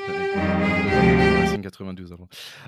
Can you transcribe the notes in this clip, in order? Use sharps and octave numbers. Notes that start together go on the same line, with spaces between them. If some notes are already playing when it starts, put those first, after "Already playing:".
Already playing: G4
F2 D#3 G3
G#4
D2 C3 F3 G#3 G4
G4